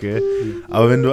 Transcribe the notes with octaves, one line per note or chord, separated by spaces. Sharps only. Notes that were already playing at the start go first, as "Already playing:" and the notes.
G4
E4
F4
F4
A4
A#4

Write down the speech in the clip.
gell? aber wenn du